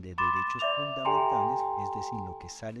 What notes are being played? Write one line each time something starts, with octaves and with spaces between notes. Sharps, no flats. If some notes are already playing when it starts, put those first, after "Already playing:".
B5 C6 D6 A6 E7
D5 E5 D6 F7
G4 A4 G5 G#5 A#5 C6